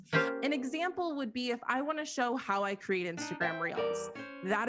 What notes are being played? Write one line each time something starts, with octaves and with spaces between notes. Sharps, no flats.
A#3 C#4 F4 G4 C5 F5
D4 D#4
C5 E5 F5 G5
E2 G3 A#4 D5
C#4 C5